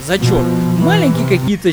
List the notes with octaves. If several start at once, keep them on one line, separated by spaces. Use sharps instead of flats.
B2 F3
E3
C3